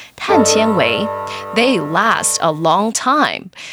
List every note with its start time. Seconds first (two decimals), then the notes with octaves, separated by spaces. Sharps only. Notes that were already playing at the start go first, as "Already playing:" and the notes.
0.28 G2 A4 D#5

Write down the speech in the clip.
碳纤维. They last a long time.